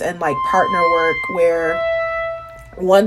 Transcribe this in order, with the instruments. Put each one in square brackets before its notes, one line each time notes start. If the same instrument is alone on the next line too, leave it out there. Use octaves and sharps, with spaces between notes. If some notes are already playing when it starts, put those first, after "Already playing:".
[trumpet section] C6
E5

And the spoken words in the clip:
and like partner work where one